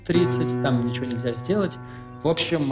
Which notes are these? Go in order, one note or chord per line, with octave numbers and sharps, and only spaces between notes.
B2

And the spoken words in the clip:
30, там ничего нельзя сделать. В общем,